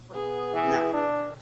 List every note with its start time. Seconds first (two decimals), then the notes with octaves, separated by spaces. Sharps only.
0.13 B3 G#4
0.54 E3
0.94 D4